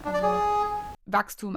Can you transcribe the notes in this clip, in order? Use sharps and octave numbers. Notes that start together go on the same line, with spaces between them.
D4
D5
G#4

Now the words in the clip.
Also Wachstum.